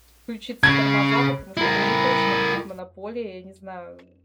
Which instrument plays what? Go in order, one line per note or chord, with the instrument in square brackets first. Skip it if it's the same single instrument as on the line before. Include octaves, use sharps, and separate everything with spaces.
[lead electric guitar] C#3 [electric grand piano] G#6
[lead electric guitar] E4 A#4